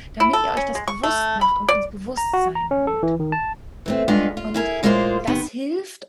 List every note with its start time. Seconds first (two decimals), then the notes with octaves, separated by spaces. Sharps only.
0.20 E4
0.33 A4
0.57 C#4
0.75 G#3
0.88 C#6
1.03 A3
1.41 B5
1.69 D5
2.17 A#5
2.34 F#4
2.55 A#5
2.71 C#4
2.87 A4
3.03 E3
3.20 D#3
3.32 A5
3.86 E3 A3 C4
4.08 G2 G#3 B3 D4 F4 D#5
4.37 F4
4.54 E4 G#4 A#4
4.83 A#2 G#3 A#3 F4 B4 C5
5.27 C3 D#3 B3